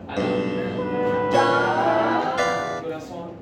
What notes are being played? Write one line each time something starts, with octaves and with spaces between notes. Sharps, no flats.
B1 G2
D#2 D3 B4
A#2 C#5 F#5
E4
E2 B4 D5 F5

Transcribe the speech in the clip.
a la una. Ya. ¿Qué horas son?